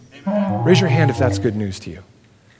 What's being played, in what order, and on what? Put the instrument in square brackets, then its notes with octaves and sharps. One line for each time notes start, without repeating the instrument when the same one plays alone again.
[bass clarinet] G3
G#3
G3
G#2
A#2
C3
A#2
C3
A#2
G2